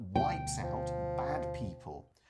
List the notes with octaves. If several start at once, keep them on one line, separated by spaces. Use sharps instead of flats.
D2 B2 G5
F3